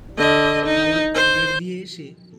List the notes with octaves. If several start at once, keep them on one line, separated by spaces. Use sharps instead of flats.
D3 D#5
D#4
C5